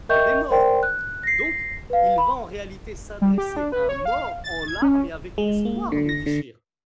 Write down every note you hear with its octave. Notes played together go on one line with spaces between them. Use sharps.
A#4 D#5 E5 G5 C#6 G6
A#4 C5 D5 G5 C6
F#6
A#6 C7
B4 F5
B5
G3
G4
D4
B4
C#5
F5
A6
G#6
C#4
G#3
A#3
D3
A#6
D3